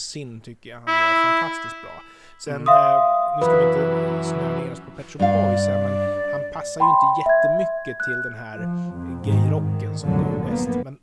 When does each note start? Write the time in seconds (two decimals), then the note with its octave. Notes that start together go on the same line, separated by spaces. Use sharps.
0.88 E4
2.66 E5 F5 C6 D#6
3.42 F#2 E3 B4
5.19 G2 D5 F5
6.80 G5 B5 C6
7.26 E5 G#6
8.00 F#6
8.57 F3
8.93 F2
9.25 G#2 D#3
9.57 G#2 D#3
10.05 F1 A#1 G#2 D3 F#3
10.45 A#3 B3